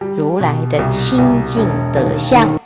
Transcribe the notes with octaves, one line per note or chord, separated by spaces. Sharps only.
G3
B2
C2
C2
E1
D#2
D#3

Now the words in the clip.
如来的清净德相，